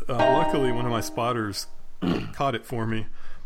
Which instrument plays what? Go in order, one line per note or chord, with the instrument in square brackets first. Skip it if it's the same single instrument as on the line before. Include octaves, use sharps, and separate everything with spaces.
[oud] D#4 [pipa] G4 A#5 [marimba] D#5 E5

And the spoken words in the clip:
luckily, one of my spotters caught it for me